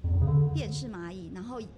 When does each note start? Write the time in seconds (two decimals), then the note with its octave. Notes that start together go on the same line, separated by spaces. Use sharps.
0.04 F2
0.10 E2
0.16 F2
0.22 C#3
0.27 D3